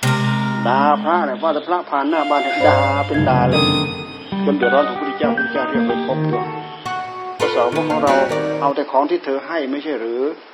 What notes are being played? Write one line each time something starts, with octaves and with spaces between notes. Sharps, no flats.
C3 G#3 A#4
F5
G2 C5 D5 B5
F#1 G#2 C3 E4 G#6
D3 D#3 D4 D#6
G3
F#5
D#5
G4
A#3
G6
D#4
A#3
G4
D#3
F#4
A4
F#4
F4 A4 B4
D#3 B3
D#2 F5
G3 C4 F#4
D#3 A#4 D5